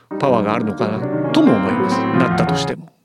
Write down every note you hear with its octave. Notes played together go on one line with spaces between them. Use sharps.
G3 D#4
F#2
D3
A#3
F#3
C3
D4
D#3
A#3 C#4
A#3 C4
A2 B3
F#3
C4
A2
F3 F4
E2
C#3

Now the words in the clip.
パワーがあるのかなとも思います。なったとしても。